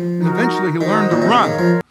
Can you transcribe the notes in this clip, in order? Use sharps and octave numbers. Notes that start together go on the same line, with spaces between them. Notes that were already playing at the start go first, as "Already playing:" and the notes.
Already playing: F3
D#4 F#4 A#4
D#3 D#4 F#4 C5 D#5
A#2
C3
C#3
D#3 A#4 C#5 F5
F3